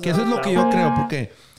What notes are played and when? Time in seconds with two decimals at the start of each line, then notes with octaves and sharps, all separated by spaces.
0.14 G4
0.56 A#3 C5 G#5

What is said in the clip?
Que eso es lo que yo creo, porque